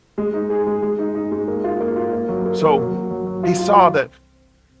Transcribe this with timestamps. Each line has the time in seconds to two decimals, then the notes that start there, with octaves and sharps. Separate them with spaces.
0.18 G#3
0.34 D#4
0.50 G#4
0.66 G#3
0.82 G#3
0.99 D#4
1.15 D#4
1.32 G#3
1.48 A#3
1.64 F4
1.81 A#3
1.96 F4
2.13 A#3
2.29 F#3
2.45 A#3
2.61 A#3
2.78 F#3
2.94 F#4
3.11 F#3
3.27 F#3
3.43 F4
3.59 F4
3.75 F4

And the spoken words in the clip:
So he saw that